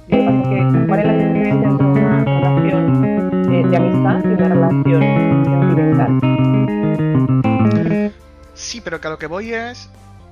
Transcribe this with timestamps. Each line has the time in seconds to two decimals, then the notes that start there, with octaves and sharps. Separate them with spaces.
0.12 G#3 C4
0.28 C3
0.44 C3
0.59 C3
0.74 E3 A3
0.89 G#3
1.04 E3 C4
1.20 G#3
1.35 G#3
1.51 C#3
1.65 C#3
1.80 C#3
1.95 G#3 A3
2.11 C#3
2.26 C#3 C#4
2.42 C#3
2.57 E3
2.73 E3
2.88 C3
3.03 G#3
3.17 F#3
3.32 F#3
3.48 C3
3.64 F#3
3.79 F#3 D#4
3.94 C3
4.09 F#3
4.24 F#3
4.39 F#3
4.55 C#3
4.71 C#3
4.85 C#3
5.01 G#3 C#4
5.16 E3
5.31 C#3
5.47 C#3
5.62 F#3
5.77 D#3
5.92 C3
6.08 C3
6.22 C3 D#4
6.38 C3
6.54 G#3
6.68 G#3
6.83 D#3
6.99 D#3
7.15 C3
7.29 C3
7.44 A2 C4
7.59 A2
7.65 G#3
7.76 E3
7.86 A3
7.90 G#3